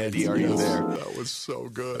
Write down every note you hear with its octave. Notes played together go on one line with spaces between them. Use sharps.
E3 F3 C4 C#4 D#4
F3 A3 D#4 F4 F#4
C#4 F4 G#4 A4
B3 A4
G4 F5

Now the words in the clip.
Eddie, are you there? That was so good.